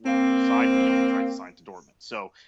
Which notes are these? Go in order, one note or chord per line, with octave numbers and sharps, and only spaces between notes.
A#3 C4